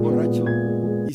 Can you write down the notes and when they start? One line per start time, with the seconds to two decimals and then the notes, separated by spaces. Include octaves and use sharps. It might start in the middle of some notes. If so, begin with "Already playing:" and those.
Already playing: A#2 G#3
0.10 B3
0.29 A#2
0.46 A#2 G#6
0.65 G#3
0.83 G#3